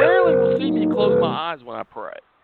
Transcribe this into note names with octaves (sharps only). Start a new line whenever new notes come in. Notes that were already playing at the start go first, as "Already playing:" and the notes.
Already playing: A#4 C5
F#2 C#3 F#3 B3
A2 F#3 A#3 D#4
F2 C3 E3 G3 A#3 A4 B4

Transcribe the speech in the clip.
rarely will see me close my eyes when I pray.